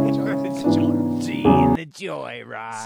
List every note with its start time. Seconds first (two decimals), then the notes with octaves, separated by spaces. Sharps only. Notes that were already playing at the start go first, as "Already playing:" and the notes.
Already playing: C#3 G#3 C#4 E4 C#5
0.64 G#2 E3 B3 D4
1.45 E2 C#3 F#3 G#4